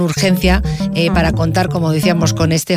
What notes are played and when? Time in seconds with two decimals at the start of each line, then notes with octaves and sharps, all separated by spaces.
0.17 D3
0.30 F#3
0.44 C2
0.65 D#3
0.80 G3
1.14 D2
1.33 A2
1.68 D3
2.03 G#3
2.23 A2
2.41 G2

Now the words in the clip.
urgencia eh, para contar, como decíamos, con este